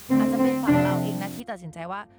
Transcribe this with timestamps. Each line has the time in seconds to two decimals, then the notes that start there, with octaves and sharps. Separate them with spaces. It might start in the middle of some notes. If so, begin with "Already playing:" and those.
0.10 D2 D3 C4
0.39 C4
0.67 F2 C3 D4